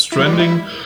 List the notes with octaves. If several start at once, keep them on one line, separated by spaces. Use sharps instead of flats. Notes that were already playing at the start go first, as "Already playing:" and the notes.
E4
F#3
G3
G#3
E4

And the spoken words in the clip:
Stranding